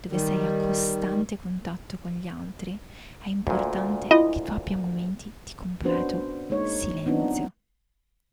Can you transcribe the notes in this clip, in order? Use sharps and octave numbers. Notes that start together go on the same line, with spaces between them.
D#3 G3
D2 A#2
E4 F4 D#5
B3 C#4 D4 F#4 B4 C5
G#3 A#3 D#4 C#5
F#3 B3 C4 D4 D#4 F4